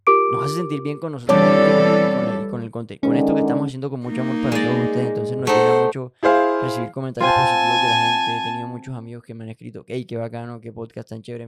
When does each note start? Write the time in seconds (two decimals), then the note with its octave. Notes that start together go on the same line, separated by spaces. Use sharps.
0.07 F4 G4 A#4 D6 D7
1.29 B2 E3 G3 C4 D4 A4 C#5 D6
3.03 D3 D#3 G#3 C#4
4.08 A#3 D#4
4.52 G#3 D5
5.47 A3 D#4 C5 F#5
6.23 E4 G#4 C5 F5
7.20 C4 F4 G#5 A5